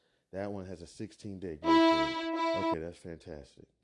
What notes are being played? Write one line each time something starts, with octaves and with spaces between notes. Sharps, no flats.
E4
E4